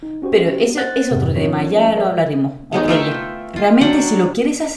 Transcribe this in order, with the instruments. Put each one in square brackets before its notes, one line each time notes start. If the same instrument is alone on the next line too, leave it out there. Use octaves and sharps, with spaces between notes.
[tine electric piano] D#4
C#4 F#4 G4 C5
C5 F#5 F#6 A6
F2 G#2 C3
F3 B3 C#4 F4 A#4 C#5
G3 A#4 C#5 E5
[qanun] G#3 B3 D#4
A3 F4 E5 G5
F4
F#3 D4 F#5 G5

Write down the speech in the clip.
Pero eso es otro tema, ya lo hablaremos otro día. Realmente si lo quieres